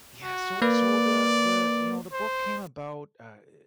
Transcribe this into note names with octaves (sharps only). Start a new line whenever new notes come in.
F#4
A#3 B4 D5
C5